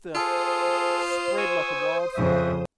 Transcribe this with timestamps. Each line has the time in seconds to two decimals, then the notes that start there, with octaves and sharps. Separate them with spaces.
0.15 F4 G#4 A4 C5 D#6
1.38 G#5 C#6 E6
2.15 F2 C#3 E5